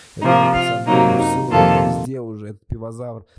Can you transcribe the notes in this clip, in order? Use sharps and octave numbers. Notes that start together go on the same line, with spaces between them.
C3 F3 A#3 D#4
F4
C3 F#3 A#3 D#4
D#4
F2 C3 D#3 A#3 F4 A4